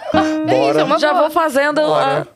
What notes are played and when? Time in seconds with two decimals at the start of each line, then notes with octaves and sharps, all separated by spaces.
0.14 D#4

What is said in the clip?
Bora. é já vou fazendo Bora.